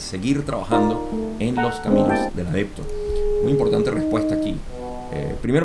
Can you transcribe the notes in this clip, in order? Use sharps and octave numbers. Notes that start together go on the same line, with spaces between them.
D#4 F4 A#4 D5
A3
A4 F#5 A#5
G#3 B3 C4 D4
A#3 E4 G4 G5 A5
G#4
D#4
B2